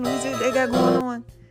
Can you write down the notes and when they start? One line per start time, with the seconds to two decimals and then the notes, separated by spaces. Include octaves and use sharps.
0.04 D3 G4 D#5 E5 B5
0.33 E4 D#5 E5
0.51 A4 C#5
0.73 G2 A#2 F3 G3 E4 F#4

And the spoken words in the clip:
Let me see what they got going on.